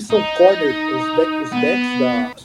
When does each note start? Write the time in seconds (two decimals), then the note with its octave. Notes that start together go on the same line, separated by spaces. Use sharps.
0.10 D#4
1.52 B3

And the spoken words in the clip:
são corner, os, back, os backs dos